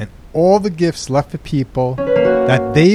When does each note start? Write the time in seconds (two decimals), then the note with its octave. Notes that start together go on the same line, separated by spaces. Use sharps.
1.98 C#4
2.07 B4
2.16 A#3
2.25 F#4